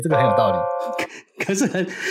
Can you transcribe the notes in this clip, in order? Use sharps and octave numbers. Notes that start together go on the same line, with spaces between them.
C5 C#5 F5 A5 C6 D6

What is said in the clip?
这个很有道理。可是很